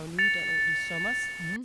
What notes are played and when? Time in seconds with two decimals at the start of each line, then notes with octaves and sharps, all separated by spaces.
0.19 A6 C#7 F7